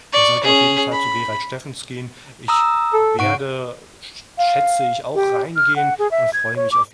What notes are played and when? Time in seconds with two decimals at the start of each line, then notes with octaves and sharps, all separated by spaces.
0.12 D5 C#6
0.44 C#4 G#4
0.92 B5
2.48 A#5 D#6 E6
2.93 A4
3.19 G#2 F#5 C#6 D7
4.38 F5
5.15 G4
5.56 F6
5.76 F#5
5.99 G#4
6.11 E5
6.33 G#6
6.56 C#5
6.72 D6